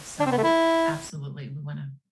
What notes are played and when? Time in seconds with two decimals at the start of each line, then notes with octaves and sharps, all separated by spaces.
0.20 D4
0.26 C4
0.32 B3
0.38 A3
0.43 E4